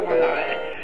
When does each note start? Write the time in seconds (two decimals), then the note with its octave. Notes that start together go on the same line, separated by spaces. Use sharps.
0.09 B2 D5 E5
0.22 D#5 F5
0.36 A#4 C5
0.48 A#4 C5